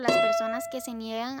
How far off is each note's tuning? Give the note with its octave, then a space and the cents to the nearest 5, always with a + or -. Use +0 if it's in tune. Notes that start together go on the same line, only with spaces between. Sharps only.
E5 +30